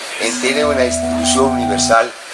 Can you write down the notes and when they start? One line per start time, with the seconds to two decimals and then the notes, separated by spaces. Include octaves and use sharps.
0.23 B3 C#5
0.43 D5
0.55 E5
0.63 E2 D5
0.83 E5
1.03 B3 F#5
1.23 G5
1.43 C#3 F#5
1.63 G5